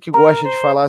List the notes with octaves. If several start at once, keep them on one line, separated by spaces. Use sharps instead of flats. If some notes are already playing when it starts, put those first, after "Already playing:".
A#4 A#5
C5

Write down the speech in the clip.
que gosta de falar